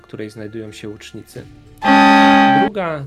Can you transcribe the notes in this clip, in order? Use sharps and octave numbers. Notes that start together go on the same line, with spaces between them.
G#3 C#4 G5 A5 D#6